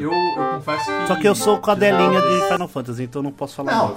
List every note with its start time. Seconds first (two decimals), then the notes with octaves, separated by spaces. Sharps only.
0.11 A5
0.36 C4 G4
0.68 C6
0.78 A5
0.87 D4 G4 G5
1.39 C4 A4
1.90 C4 A4 F5
1.99 D5
2.08 C5
2.16 D5
2.40 G4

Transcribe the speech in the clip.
Eu, eu confesso que. Só que eu sou cadelinha de esses- Final Fantasy, então não posso falar Não, eu